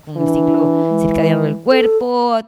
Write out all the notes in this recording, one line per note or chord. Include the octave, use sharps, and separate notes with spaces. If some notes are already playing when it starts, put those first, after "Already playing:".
E3 D4
G#3
A4